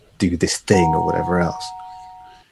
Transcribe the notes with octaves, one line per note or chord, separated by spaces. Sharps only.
F#5 A#5